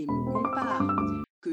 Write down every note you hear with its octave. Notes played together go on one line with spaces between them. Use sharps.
E1 B5
C4
C6
C4 D6
E6
C4 D6
C6
G2 D6
E6
D2 D6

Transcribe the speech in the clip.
et me compare, que